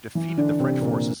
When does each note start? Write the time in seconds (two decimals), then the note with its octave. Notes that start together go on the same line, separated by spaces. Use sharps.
0.15 E3
0.37 D3 D4
0.60 C3 C4
0.81 A#2 A#3